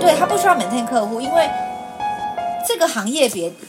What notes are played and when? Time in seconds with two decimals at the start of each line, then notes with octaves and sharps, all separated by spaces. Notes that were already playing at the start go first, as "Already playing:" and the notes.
Already playing: C#3 F3 B3 B4 C#5
0.12 D5
0.24 D5
0.30 F5
1.24 F#5
1.36 G#5
1.49 F#5
2.00 G#5
2.19 G#5
2.38 F5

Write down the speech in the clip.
对，他不需要 maintain 客户，因为 这个行业别